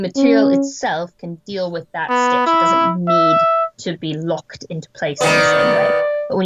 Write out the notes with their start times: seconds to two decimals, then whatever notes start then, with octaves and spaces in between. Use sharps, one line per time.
0.17 C#4
2.09 B3
2.46 E4
3.08 E5
5.21 D#3 B3 D5